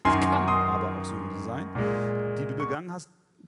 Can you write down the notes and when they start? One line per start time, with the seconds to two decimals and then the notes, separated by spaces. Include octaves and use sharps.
0.05 F#2 D#3 F#3 G#5 C6
0.48 C6 D#6
1.75 A#2 G#3
2.60 C#6